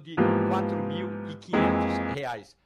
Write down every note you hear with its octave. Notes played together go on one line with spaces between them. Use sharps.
G#2 E3 F3 A#3 B3 G4
F2 E3 G#3 A#3